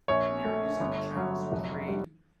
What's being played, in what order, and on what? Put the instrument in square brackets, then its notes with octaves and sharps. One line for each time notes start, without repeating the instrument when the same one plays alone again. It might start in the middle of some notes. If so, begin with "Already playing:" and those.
[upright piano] A#1 C#5
A3
G1
F#3
F1
G3